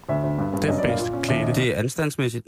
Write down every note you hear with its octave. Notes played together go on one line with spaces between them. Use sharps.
D2 E5
D2
G2
G2
F#2 D#5
D5
A#3
F5
A#2
C#4
D#2 E5
D#5